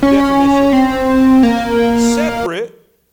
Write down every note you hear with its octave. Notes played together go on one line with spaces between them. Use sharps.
C#4
C4
A#3